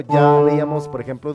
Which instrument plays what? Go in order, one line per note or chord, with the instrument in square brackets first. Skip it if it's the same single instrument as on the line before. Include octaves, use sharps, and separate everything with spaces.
[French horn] D3 [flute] A5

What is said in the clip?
ya veíamos, por ejemplo,